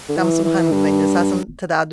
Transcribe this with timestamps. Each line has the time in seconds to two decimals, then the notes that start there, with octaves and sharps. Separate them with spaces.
0.09 D3
0.17 E3
0.45 E3
0.72 G2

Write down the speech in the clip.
dem som henvender seg som, til deg?